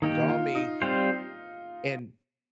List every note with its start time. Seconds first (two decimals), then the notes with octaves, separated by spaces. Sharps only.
0.02 D#3 A#3 D#4 G4
0.29 F4
0.55 D#4
0.82 G3 C4 F4 C5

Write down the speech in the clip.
It was all me. And